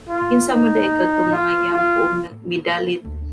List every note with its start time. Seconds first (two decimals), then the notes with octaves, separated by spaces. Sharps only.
0.09 F4
0.49 D#4
1.32 F4
1.73 F4